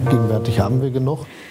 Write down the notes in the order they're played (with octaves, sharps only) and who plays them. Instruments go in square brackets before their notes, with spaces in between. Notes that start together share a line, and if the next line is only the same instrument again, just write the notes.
[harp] A#2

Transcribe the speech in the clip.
Gegenwärtig haben wir genug.